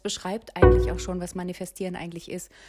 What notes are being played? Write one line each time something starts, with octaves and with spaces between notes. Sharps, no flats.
A#1 G2 F#4 B4